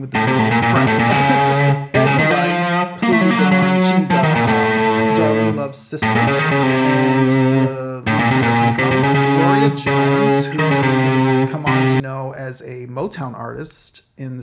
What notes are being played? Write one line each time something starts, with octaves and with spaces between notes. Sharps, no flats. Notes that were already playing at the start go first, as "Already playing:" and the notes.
A2
C3
A2
A#2
A#2
C3
A2
A#2
C#3
C3
C#3
D#3
F3
A#3
A3
F#3
A#3
F#3
F#3
F#3
F3
D#3
A#2
A2
A2
A#2
C#3
D#3
C#3
C3
A2
A#2
C3
A#2
C3
C3
C#3
C#3
C#3
D#3
C#3
C3
C3